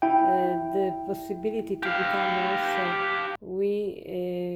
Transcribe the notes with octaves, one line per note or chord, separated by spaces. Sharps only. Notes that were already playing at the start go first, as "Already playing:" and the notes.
E4 G5
G4 F5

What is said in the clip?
the possibility to become also we